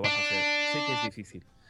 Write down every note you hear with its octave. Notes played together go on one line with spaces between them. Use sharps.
D4